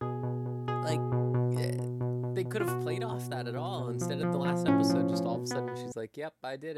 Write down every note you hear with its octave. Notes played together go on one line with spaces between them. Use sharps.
B2 G#4
B2
B2
B2 G#4
B2
B2
B2
B2
B2
B2
B2
B2
F4
B2 F#4
B2
B2
B2
B2
B2
F3
F3
F3
A2 C#4
F3
F3
B2
B3
B2
B3